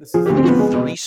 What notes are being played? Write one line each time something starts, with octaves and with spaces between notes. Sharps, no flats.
F3 G#4
G4
D2
C4
F3 B3
G#3
B2